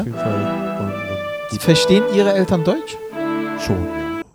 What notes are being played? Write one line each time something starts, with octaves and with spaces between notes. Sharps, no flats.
E3 G3 B3 E5
D5
E3 A3 D4 B4
A4
D3 A3 D4 E4
E4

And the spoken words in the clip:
auf jeden Fall. Waren, waren Die verstehen ihre Eltern Deutsch? schon, ja.